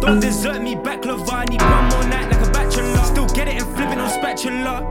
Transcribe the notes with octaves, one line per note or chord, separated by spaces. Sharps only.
G#3 G#4
C2 B2 C6 E6
F2
G#2
F#5